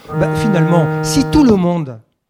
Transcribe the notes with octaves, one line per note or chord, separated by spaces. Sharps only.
D#3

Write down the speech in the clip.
bah, finalement, si tout le monde